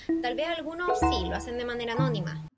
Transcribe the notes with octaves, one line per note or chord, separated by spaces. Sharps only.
E4
G#4 A4 B4 E5 F#5
D2 E4 F#5 A#5 C6 E7
D#3 A5 C#6